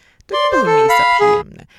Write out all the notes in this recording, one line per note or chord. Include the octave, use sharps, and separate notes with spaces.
D5 C6
C5
A4
F5 B5
G#4